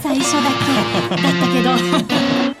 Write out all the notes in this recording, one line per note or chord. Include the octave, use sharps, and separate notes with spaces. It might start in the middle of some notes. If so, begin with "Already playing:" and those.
F4 D5
F3
B3 C#4